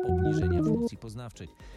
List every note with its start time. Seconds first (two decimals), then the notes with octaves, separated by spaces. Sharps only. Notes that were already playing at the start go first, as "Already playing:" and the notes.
Already playing: F#4
0.09 F2
0.25 D#3
0.42 F2 F#4
0.51 F4
0.58 D#3 D#4
0.66 A3
0.74 A#3